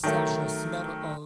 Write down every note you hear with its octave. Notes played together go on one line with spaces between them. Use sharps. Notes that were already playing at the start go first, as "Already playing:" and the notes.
D#3 F#3 A3 A#4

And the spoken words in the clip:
sa, že Smer